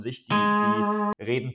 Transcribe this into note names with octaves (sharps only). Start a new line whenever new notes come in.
G#3